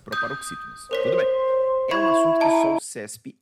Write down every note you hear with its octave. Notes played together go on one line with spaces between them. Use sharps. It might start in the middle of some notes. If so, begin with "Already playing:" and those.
D#6 G6
A#4 C5 C#5 B6
E4 B5 C#6 G#6
D#5 A5 A#5